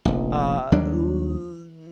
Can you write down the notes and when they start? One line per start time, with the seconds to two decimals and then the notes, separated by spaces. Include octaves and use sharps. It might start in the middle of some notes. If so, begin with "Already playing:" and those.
0.05 F1 A#1
0.72 D#2 F#3 G3 D4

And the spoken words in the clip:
uh,